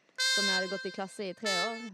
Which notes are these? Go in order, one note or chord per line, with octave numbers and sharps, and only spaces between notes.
C5
A4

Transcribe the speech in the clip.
som jeg hadde gått i klasse i tre år.